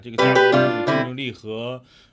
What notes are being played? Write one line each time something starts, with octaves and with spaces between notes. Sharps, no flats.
C3 G3 G4 B4
G4 B4
C3 G3 D4 F4
D3 G3 C4 E4